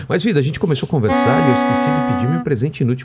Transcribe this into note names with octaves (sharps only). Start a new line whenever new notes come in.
B3 C#4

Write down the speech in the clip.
Mas, vida, a gente começou a conversar e eu esqueci de pedir meu presente inútil,